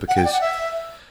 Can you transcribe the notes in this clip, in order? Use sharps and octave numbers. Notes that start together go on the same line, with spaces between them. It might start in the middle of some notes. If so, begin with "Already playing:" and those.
F#5
G5
D5
F#5
E5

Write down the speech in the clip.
because